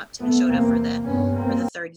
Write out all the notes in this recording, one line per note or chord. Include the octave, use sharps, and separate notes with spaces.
A3 B3
E2 C3 A#3 C4
G2 B3 C#4
A#3 C4